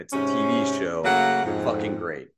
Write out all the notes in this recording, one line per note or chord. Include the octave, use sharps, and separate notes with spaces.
G#2 C3 C#4
C#3 F#3 A3 A#3 F#5
F2 G#2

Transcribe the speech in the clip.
It's a TV show. Fucking great.